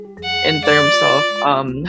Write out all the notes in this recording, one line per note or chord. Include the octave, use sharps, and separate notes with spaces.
F#5
D5